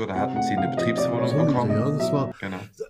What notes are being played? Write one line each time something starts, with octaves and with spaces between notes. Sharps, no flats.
C3 F#5
A3 F#5
C3 F5
F3 D#5
C3 D5
A3 C#5
C#5
B2 D5
A3
D#5
B2
F#3 E5